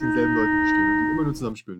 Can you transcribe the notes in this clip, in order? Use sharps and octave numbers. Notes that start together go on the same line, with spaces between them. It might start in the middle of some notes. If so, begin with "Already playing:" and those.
Already playing: D#4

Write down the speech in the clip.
denselben Leuten bestehen und die immer nur zusammenspielen?